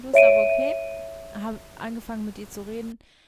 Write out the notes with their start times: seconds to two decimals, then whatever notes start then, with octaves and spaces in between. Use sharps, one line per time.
0.14 C#5 E5 D7 D#7